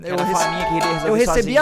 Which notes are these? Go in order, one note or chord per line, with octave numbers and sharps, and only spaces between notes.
A4
E5 G#5 C#6
A4
E5 G#5 C#6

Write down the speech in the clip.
eu Era rece- faminha que Eu recebia sozinho.